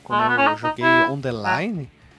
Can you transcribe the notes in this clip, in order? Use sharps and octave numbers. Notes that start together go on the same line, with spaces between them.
G#3
A3
B3
C#4
D#4
D#4
E4
F#3